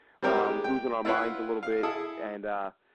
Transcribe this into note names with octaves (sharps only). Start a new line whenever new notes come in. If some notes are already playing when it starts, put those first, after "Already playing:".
G3 C4 G4 A#4 C#5 G5
G#3 G4
G5
E4 F4 B4 C#5 F5 F#5
F5
E4 G#4 A4 D#6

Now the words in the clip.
um, losing our minds a little bit. And uh,